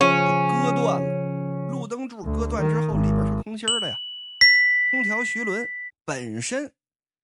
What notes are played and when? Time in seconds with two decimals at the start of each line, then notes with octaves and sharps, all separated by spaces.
0.01 C#3 F3 C#4
2.24 D2
2.58 D#3
2.91 G#1
3.68 F#7
4.41 B6